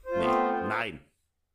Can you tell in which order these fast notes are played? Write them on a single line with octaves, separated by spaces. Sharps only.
C5 F4 A3 B3 C4